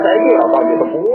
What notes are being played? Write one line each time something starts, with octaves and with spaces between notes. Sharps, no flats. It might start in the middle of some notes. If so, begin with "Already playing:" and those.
Already playing: E4
E4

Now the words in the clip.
saya ini rokok di sepuluh